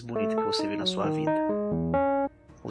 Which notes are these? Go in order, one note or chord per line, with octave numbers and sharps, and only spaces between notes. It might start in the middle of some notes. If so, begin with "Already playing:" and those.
A3
A4
D#4
F#3
D#3
D#4
G#3
E2
C#4